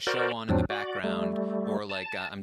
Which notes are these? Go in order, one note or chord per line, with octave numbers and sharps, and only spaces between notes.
F#4 A#4 C5 D5
E2 G#2 F3 F#3 C4 D4
F#4 D5
G3 A3
A5